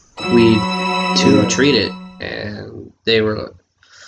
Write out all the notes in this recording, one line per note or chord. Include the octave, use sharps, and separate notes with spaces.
F#3 B5 E6